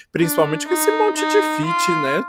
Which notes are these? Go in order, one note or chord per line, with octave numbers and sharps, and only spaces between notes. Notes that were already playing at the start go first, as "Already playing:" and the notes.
D4
D#4
D#4
F4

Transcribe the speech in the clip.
Principalmente com esse monte de feat, né?